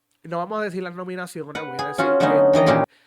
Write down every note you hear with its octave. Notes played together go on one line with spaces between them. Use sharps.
B4 F#5
G#4
C#4 F4 F#4 F#5
D3 F#3 A3 B3 C#4 D#4
D#3 E3 D#5 A#5
A#2 C#4 D#4 G4 B5 C6